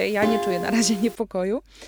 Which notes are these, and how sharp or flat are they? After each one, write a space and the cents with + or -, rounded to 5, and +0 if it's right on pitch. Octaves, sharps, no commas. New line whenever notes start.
F4 +0 G#4 -40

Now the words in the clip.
Ja nie czuję na razie niepokoju.